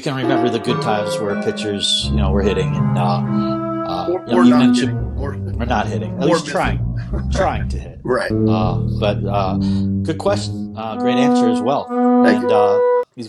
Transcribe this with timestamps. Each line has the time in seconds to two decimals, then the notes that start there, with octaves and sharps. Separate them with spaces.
0.23 D#4 E4 F#4 G#4 F5
0.67 D#3 F#3 G#4 B5 D6 F6
0.96 C5
1.29 G#3 D#5 F#6
1.99 C#2
2.40 D3
2.73 C3 G#3
3.28 E4
4.27 B3
4.85 A#2
4.99 C2
5.17 G2
5.53 C#2
5.68 G#3
5.84 A2
6.03 F#3
6.18 F3
6.64 A#1
6.80 A#1
6.95 A#1
7.12 C2
7.27 D#2
7.40 E1
7.54 C2
8.30 A2
8.62 D#1
9.47 G2
10.27 G#2
10.88 B3
11.89 B3
12.40 B4